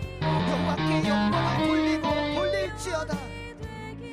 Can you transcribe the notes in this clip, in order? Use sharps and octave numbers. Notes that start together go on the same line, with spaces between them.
D#2
F2
D#3
G#3
C2
D#4
D4
D5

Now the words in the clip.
여호와께 영광을 돌리고 돌릴지어다.